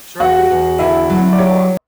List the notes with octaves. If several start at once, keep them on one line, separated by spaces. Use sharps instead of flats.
E2 F#4 F#5
E2
D3 E4 E5
F#3
D5
G4 C#5